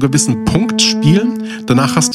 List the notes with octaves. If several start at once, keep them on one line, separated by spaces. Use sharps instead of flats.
A3
B3